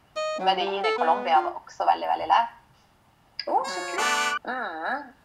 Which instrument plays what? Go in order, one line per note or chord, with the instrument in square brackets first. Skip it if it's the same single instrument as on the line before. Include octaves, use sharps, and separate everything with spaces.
[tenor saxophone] D#5
F#3
G3
A4
B3
F4
[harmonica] C#5
[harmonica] A3 B3 D4 [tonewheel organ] D6 F#6